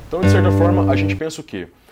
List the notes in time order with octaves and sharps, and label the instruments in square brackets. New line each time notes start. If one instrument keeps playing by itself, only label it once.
[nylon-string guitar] G2 D4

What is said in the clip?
Então, de certa forma, a gente pensa o quê?